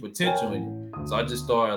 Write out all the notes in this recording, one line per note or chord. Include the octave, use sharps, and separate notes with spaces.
A#4 B4 C#5 G5 G#5
A1
D2 D#6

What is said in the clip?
potential in it. So I just started